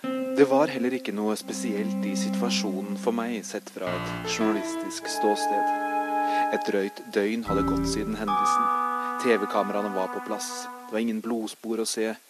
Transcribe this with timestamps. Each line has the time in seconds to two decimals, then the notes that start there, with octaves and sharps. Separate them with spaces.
0.04 C4
1.39 G3 C4
3.87 A#1
4.25 A4
4.41 E4
4.56 E4
5.02 G#3 D4 A4 G#5
7.47 D#1 E3 G3 C#4 E6 B6
8.28 B3 G#5 D6 D#6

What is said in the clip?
Det var heller ikke noe spesielt i situasjonen for meg sett fra et journalistisk ståsted. Et drøyt døgn hadde gått siden hendelsen. TV-kameraene var på plass. Det var ingen blodspor å se.